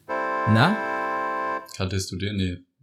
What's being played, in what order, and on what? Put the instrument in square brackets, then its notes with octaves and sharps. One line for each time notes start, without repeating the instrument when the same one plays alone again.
[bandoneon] G3 C4 E4 A4 C5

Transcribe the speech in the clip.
na? Kanntest du den? Nee.